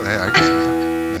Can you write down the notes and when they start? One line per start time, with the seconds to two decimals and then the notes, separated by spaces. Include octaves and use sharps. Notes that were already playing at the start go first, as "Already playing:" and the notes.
Already playing: E2 E3
0.27 F6
0.36 E2 E3 E6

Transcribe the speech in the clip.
네, 알겠습니다. 네.